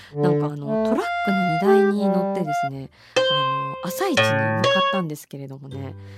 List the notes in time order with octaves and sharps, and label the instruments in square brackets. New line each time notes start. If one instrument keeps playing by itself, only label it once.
[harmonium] D3
A3
F5
G4
G3
F5
[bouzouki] C5
A2
C#5